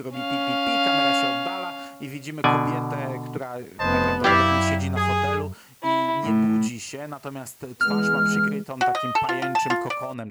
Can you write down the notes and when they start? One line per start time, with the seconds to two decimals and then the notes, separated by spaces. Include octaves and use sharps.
0.16 C#4 F5
2.44 B2 D3 D5 G#5
3.80 F1 B3 C5 D#5 A5
4.24 F#2 E4 G4 D5 F5
4.97 G#4
5.83 E4
6.23 A2
7.81 E3 G#3 B3 F6
8.81 F#4
8.95 D#5
9.15 A4
9.29 F4
9.42 F4
9.55 A5
9.70 F4
9.90 D5